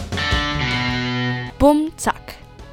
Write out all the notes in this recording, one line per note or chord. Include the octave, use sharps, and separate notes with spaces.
D3
B2